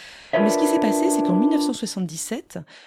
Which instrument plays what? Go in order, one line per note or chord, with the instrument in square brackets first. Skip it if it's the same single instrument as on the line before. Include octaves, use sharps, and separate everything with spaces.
[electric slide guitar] D4 F4 A#4 B4 C#5 E5